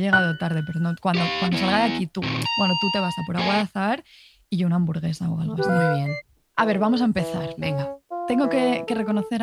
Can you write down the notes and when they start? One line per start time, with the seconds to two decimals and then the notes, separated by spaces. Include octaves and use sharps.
0.13 F#6
1.15 G4 E5 F5
1.52 B3 E4
2.23 A#2 D#3 C4
2.46 A#5
3.38 A#3 G#4 A4 D#5 G#5
5.44 A3
5.58 G4 B4
5.69 F5
6.06 D5 C7
6.59 E3
6.77 D3
7.17 E3
7.62 C#4
8.11 F4
8.43 E3
8.87 A4